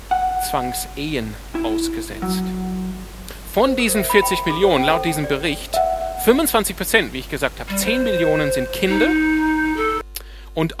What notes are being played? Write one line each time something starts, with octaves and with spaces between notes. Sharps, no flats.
F#5
E4
F#3
C5
A#4
E5
B5
G5
G#4
C5
C#4
A4
G5
D5
E5 F#5
G3
C5
D#4
A4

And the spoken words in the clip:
Zwangsehen ausgesetzt. von diesen 40 Millionen, laut diesem Bericht, 25 Prozent, wie ich gesagt habe, 10 Millionen sind Kinder und